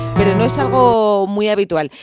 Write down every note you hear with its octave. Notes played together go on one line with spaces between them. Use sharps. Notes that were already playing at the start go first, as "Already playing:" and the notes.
Already playing: A#2 E4
F#3
F#3
G4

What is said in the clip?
pero no es algo muy habitual.